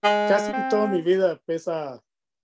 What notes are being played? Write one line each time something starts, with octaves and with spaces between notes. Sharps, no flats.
G#3
C4